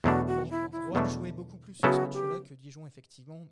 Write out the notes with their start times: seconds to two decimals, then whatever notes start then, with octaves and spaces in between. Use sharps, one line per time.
0.04 E2 B2 F#3 A3 D4 F#4
0.27 F#4
0.50 E4
0.72 E4
0.95 E2 B2 F#3 A3 D4
1.83 C#3 F#3 B3 E4 F#4 A4
2.13 G4